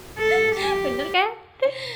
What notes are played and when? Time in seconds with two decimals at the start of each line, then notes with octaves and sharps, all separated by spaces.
0.18 A4
0.56 G4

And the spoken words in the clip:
Iya sih bener kan